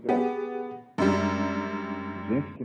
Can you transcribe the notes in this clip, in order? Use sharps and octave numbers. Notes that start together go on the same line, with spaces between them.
B3 G4 G#4
F#2 G3 G#3 D4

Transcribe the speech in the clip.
grata. Gente que